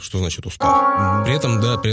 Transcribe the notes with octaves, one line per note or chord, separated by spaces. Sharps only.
C4 C#4 A#4 C#6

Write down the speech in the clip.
что значит устав? Угу. При этом, да, при